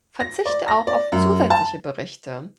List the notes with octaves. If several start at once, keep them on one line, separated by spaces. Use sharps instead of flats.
A#6
D5
A#6
D5
F#2
A5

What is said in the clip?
Verzichte auch auf zusätzliche Berichte.